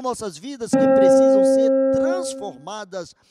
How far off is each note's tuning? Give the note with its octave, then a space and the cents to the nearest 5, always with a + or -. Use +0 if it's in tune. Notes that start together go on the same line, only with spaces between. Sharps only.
C4 +40